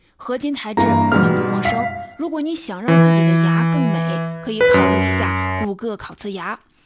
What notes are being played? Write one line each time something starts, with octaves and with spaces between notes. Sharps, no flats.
G2 E3 A#3 A#5
G#2 B2 G3 F6
F5 B6
E3
B4
F#2